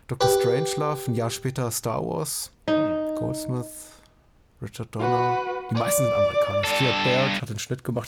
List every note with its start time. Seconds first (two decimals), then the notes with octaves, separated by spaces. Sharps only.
0.21 G4 B4
2.68 D#4
4.99 F#4 B4
5.75 D5
6.65 G2 A4